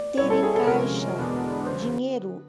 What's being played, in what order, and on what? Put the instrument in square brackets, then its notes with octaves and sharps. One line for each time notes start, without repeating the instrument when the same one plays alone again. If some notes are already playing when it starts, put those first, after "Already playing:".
Already playing: [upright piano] D5
[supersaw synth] B2 G3 C4 E4 [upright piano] C#5
[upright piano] A4
G#4
A4
[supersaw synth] C3 F3 G#3 C#4 [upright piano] A#4
[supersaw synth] E2 B2 G#3 B3 D4
[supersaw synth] E2 C#3 [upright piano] C5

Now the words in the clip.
ter em caixa dinheiro